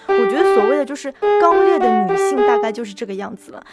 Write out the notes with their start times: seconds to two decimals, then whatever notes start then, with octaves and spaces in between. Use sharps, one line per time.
0.09 G4
0.38 G4
1.23 G#4
1.52 G4
1.81 F#4
2.09 G4
2.38 G#4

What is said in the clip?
我觉得所谓的就是刚烈的女性，大概就是这个样子了。